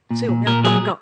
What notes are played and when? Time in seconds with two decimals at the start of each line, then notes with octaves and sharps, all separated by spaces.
0.11 A#2
0.29 A#2
0.47 A#2 A#4
0.64 F#3 G#4